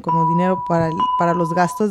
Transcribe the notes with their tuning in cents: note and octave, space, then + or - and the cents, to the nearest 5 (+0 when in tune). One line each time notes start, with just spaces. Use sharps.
B5 -10
B5 +25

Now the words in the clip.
como dinero para, el- para los gastos